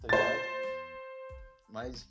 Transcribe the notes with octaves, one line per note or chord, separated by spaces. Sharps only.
C5 A6